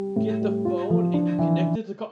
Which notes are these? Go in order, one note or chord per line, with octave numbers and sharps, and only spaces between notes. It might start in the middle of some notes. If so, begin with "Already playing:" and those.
Already playing: G3
A2
G3
F4
F3
D4
E3